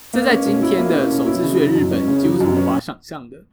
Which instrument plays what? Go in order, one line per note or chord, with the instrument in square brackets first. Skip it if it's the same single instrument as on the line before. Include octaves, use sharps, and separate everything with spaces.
[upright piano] A#3
C#4
B2
E4
A#3
C#4
B2
E4
C#3
F#3
F#2
C#4
C#3
F#3
F#2
C#4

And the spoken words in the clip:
这在今天的守秩序的日本，你几乎是无法想象的。